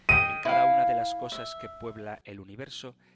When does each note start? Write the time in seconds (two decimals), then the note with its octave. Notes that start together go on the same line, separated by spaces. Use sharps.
0.09 D#5 G5 D#7
0.45 E4 F5
1.32 E5